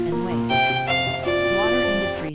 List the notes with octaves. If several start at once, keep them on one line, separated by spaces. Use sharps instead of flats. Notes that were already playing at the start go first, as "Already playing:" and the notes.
Already playing: A#2 F4
A#3
A#2
C3 G5
C3
F2 F5
C3
F4 D5
F4
F4
F2
G4